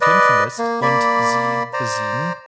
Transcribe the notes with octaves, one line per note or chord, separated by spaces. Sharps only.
B4 D5 D#5
A#3
A#3 D5 B5
C5 D5 A#5